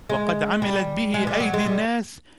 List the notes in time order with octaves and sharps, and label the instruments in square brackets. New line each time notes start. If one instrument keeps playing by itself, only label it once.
[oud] G#3
G3
G#3
G3
F#3
G#3
G3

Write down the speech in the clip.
وقد عملت به أيدي الناس